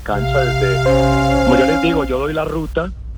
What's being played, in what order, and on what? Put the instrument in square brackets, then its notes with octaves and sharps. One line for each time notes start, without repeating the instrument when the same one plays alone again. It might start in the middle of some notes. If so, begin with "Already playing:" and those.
[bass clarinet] C3 [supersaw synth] F5
[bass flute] C#4 [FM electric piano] C5